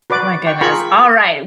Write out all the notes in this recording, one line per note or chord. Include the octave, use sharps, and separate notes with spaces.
F#4 B4 D5 D6
G5 C#6
F4 G#4 A#4 B5 C#6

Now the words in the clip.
My goodness. All right.